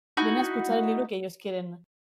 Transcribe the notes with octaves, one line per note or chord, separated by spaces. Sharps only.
D#4 E4 F#4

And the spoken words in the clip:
vienen a escuchar el libro que ellos quieren,